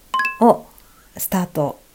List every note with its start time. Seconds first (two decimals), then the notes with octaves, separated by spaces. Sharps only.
0.14 C6
0.19 G#6
0.25 E7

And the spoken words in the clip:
をスタート